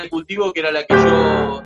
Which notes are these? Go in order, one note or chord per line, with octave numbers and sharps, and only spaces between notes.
D1 D2 G4 G6